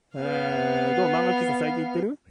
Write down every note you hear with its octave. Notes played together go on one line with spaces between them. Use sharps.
B3 F5